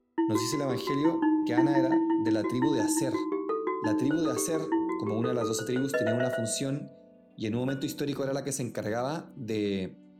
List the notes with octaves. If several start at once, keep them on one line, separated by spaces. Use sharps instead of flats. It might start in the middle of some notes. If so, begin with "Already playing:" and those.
E4
F#4
F#4
G4
F#4
E4
D#4
E4
E4
E4
E4
E4
F#4
E4
D#4
E4
F#4
G4
A4
F#4
D#4
C5
A4
G4
G4
E4
F#4
G4
A4
A4
C5
C5
B4 D#5
C5 E5
C5 E5
C5 E5
C5